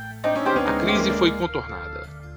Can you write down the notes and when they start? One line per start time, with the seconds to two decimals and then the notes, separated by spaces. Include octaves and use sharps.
0.24 C4 D4 D#4
0.35 C#4 D#4
0.46 C4 D4 G4 C5
0.56 B3 C#4
0.66 G#3 D#4
0.82 A3
0.89 G4 C5
0.95 G#3 A#3
1.10 D4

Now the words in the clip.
A crise foi contornada,